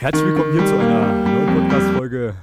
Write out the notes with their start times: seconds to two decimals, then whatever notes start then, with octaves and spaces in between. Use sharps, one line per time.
0.13 D#3
0.36 D#3
0.59 G3
0.80 A#3
1.02 G3
1.26 G3
1.48 F2
1.70 G3